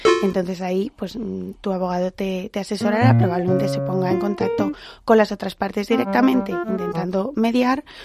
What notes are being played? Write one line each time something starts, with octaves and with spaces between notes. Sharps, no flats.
F4 F#4 A4
A#3
A#2
F#4
C#3
F4
A#4
D4
C4
G3
G#3
G3
F4
A3
G#4
E3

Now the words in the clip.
Entonces ahí, pues mm, tu abogado te, te, asesorará, probablemente se ponga en contacto con las otras partes directamente, intentando mediar,